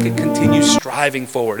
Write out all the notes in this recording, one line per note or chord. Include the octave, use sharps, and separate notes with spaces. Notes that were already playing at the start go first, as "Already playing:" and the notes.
Already playing: A#2 F#3 A#3
D4 D#4
A#2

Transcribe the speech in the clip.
could continue striving forward.